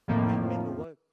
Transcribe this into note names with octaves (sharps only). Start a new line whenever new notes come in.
F2 A2 D#3 F3 A#3 C4